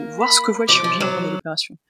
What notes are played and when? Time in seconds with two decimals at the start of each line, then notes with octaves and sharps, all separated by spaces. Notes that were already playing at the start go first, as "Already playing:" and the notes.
Already playing: A#3
0.20 B5
0.68 F3 D6
0.84 F3
1.00 F#3